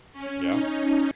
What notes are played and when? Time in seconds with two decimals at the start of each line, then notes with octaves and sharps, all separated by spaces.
0.13 C#4
0.48 D#4